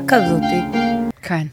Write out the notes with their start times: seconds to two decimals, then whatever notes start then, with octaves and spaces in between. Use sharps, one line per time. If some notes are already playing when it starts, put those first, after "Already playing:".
Already playing: C#3 F3
0.10 F5 G5
0.26 D2
0.42 F5 G5
0.73 A#3 F5 G5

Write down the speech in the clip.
כזאת, כן.